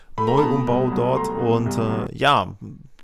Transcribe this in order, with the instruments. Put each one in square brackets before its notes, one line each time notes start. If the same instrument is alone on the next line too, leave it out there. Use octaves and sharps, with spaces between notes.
[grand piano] A3 B5
A#5
B2 A5 B5
C2
F#3
A3 A#5 C6
B2
C2
F#3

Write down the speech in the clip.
Neuumbau dort. Und äh, ja,